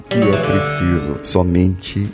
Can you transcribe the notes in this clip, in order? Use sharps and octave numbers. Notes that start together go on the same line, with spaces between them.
G3
F#3
E3
D3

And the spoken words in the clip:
que é preciso, somente